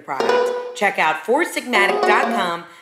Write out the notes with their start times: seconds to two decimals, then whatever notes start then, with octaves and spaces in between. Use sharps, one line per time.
0.20 A#4
0.29 B4
1.75 F#4
1.89 G#4
2.03 F#4
2.23 A#3